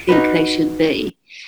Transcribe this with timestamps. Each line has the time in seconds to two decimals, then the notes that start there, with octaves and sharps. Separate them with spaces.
0.09 D#4 F#4 B4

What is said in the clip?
think they should be